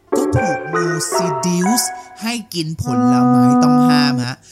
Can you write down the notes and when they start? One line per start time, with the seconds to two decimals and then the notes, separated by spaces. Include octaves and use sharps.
0.12 D4 F#4 G4 A4 C#5
0.36 C5 G5 G6 D7
0.73 F4 A4 D#6 F#6 A#6
1.12 F#4 G4 E5 A#5 E6
1.61 F#5 B5 G#6
2.83 B3